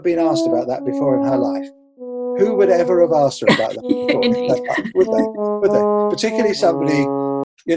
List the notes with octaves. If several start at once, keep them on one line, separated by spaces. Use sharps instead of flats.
E4
C#4
B3
B3
A3
G#3
G#3
A3
C#3